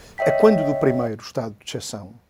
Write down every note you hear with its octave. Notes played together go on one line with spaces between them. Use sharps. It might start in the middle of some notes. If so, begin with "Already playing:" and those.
C#5 D#5 E5 G5 B6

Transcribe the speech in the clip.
A quando do primeiro estado de exceção